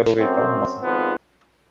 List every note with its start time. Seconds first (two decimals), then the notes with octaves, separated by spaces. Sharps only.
0.17 F#2 C4
0.82 G#1 F2 F3 B3